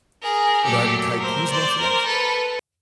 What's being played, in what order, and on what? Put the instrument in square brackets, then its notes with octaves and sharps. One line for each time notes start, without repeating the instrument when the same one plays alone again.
[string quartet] G#4 A#4
A#2 F#3 A3 G4 A4
A#4 C5
C5 D5
A#4 C5
A4 B4